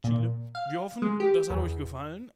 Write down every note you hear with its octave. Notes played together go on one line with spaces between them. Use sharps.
A#2
F5
G#3
G4
E2